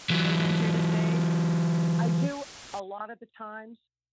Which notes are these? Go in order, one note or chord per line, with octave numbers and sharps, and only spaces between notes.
E3 F#3